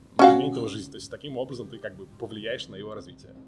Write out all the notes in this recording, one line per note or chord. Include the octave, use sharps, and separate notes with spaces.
C#4 F#4 F5